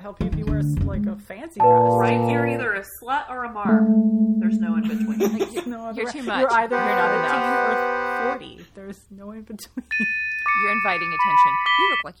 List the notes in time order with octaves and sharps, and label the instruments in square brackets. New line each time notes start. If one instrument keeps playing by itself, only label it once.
[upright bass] F3
D#3
D2 D3
F1 C#3
G#3
[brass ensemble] A#2 [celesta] B4 A5
[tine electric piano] G#3 A3
[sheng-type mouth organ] B3 G4 B4 C5 F#5
[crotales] A6 D#7
D6 A6 C#7
[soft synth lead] B5
[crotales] D6 B6 G7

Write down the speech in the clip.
help you if you wear like a fancy dress. Right? You're either a slut or a marm. There's no in between. Like, you, no you're too much. You're either You're not 14 enough. or 40. There's no in between. You're inviting attention. You look like